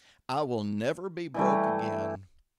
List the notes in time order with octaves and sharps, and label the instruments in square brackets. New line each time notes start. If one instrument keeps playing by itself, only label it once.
[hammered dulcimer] E3 G3 A3